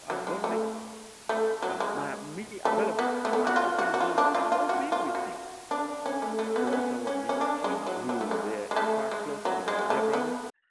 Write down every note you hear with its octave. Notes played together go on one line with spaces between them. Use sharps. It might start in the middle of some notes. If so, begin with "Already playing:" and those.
F#3
G#3
A3
A3
F#3
G#3
A3
B3
A3
B3
F#4
F4
F#4
F#4
F4
D4
F4
F4
F#4
F4
F#4
D4
C#4
A3
A3
B3
C#4
B3
C#4
C#4
D4
G#3
F#3
F#3
A3
G#3
G#3
A3
G#3
F#3
G#3
G#3
A3
B3